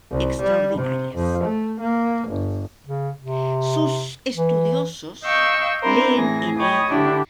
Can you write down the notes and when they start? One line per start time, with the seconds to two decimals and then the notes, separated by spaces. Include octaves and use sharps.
0.11 C2
0.41 G3
0.78 C3
1.15 F2
1.44 A3
1.80 A#3
2.28 G1
2.86 C#3
3.20 C3
4.35 E3
5.23 D#5 F5 G5 C#6 E6
5.82 C4 D4 E4 A#4 C5
6.13 A2 E3 C4 G#4 A#6
6.57 C#5 D#5 G5 B5 D#6
6.88 D3 D4 E4 G4